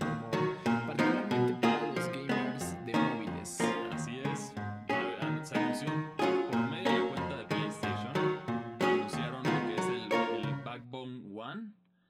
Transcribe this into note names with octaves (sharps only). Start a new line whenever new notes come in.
D#2
D#3 F#3
A#2
F3 B3 D#4
B2
A#3 F4 G#4
F3
G#3 B3
F2
D#3 A#3 C#4
F2
F3 A#3 C#4 F4
D#2
C#3 G#3
G#2
F#3 C#4 G#4
D#3
G#3 B3 D#4
D#3
F#3 C#4 F4 G#4
A#2
F#3 A#3 C#4
F2
D#3 G#3
G#2
D#3 F#3
A#2
F#3 C#4 G#4
D#2
D#3 G#3 B3 F4
F#3
A#3 F4 A#4 C#5
C#3